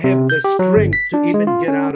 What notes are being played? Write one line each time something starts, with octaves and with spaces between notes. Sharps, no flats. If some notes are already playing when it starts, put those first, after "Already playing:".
C3
G6
G4
F#3
G1
B6
D4
G#3
F4
C#4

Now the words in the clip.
have the strength to even get out